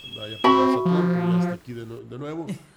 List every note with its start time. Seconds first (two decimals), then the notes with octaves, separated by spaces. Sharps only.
0.44 C4 F#4 E5 B5
0.85 F3